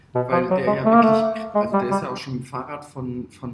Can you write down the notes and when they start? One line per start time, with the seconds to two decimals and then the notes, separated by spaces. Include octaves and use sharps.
0.15 B2
0.32 F3
0.51 F#3
0.67 G#3
0.85 A3
0.94 A#3
1.03 A3
1.55 G#3
1.74 G3
1.91 G3